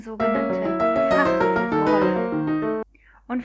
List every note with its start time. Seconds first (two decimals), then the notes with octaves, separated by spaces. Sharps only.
0.20 A#3 E5
0.35 C#4
0.50 F#3
0.65 E4
0.80 A#3 E5
0.96 C#4 E5
1.11 F#3 D#5
1.25 E4 C5
1.40 F#3 A#4
1.56 A#3 A#4
1.72 D#3 A4
1.87 D#4 B4
2.01 F#3 C5
2.16 A#3
2.32 D#3
2.47 D#4
2.62 A3